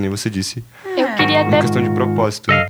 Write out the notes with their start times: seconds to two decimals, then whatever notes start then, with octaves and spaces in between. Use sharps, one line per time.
1.19 G#2 D#3 F#4
1.47 G#3 F4
2.49 C#3 A4 D#5 F5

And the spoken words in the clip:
nem você disse. Eu queria É até uma questão de propósito, né?